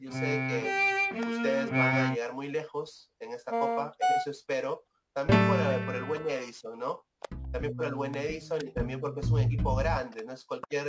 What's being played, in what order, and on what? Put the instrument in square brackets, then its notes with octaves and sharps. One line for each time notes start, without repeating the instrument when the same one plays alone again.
[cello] C3
G4
A#3
C3
[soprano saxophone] A#3
F#5
[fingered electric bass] A2 F#3 [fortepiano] G3 A3
[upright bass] C2
B2
D#3
C3 A#3
G#1 A#2
D1 G#1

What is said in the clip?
Yo sé que ustedes van a llegar muy lejos en esta copa, eso espero. También por, eh, por el buen Edison, ¿no? También por el buen Edison y también porque es un equipo grande, no es cualquier